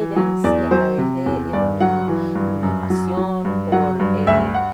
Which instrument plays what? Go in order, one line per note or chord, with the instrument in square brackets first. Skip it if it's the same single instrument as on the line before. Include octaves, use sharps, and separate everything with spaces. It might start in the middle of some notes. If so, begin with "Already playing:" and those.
Already playing: [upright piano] E3
F#3
E2 D5
F#3 C5
C3
E2
G2 D5
F#3 F#5
E3
G2
F#2
F#3
F#3
G2
F#3 F#5
G2
D2 E5
F#5